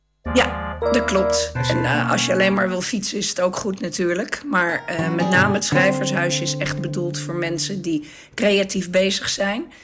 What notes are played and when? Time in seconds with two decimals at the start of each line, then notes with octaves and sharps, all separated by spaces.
0.26 D#2 F3 G#3 D5
0.82 A#3 E4 A#4 D5
1.55 B2 B4 C5 A5
1.94 A#3 C#4
4.69 A#4
4.99 E3 F#3 C#4 F#4
5.20 G3 G#4
5.34 G2 B2 D3
5.72 D3 C4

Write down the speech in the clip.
Ja, dat klopt. En eh, als je alleen maar wil fietsen, is het ook goed natuurlijk. Maar eh, met name het schrijvershuisje is echt bedoeld voor mensen die creatief bezig zijn